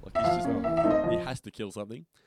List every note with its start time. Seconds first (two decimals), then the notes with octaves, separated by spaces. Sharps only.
0.15 E5
0.24 F3 F5
0.44 A#3 C#4
0.64 E3 E5
0.77 E5
0.84 A3 C4 D#4
0.91 D#5
1.04 F3 D#5